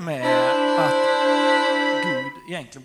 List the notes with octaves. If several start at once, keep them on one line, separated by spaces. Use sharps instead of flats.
D4 E4 C5 B5